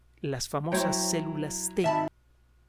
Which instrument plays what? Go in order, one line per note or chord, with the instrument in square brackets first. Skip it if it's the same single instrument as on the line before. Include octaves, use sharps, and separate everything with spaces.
[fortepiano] F#3 E4 [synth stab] C5 C#5 G5
[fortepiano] G#1 [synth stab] E5 A5 B5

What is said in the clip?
las famosas células T,